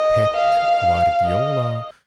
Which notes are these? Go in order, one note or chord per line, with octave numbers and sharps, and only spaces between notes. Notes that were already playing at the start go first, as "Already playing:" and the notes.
Already playing: D#5
F5
D#5